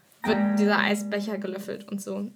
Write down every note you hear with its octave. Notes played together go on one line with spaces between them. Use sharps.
G3 G#3 A#3 G5 A#5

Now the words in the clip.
wird dieser Eisbecher gelöffelt und so.